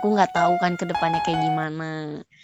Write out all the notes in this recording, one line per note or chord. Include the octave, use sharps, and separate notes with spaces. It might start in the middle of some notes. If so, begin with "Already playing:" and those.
Already playing: F#5
F5
G#5
G#5
G#5
F#5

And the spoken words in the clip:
aku nggak tahu kan ke depannya kayak gimana.